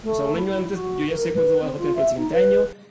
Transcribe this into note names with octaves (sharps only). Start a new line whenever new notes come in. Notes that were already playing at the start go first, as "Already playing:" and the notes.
A3
E4
F#4
A#4
B4
C4
F4
E5
D#4
B4